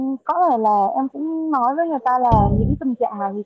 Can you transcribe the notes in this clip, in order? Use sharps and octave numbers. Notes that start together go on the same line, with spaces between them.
G1 C2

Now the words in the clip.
có thể là em cũng nói với người ta là những tình trạng này thì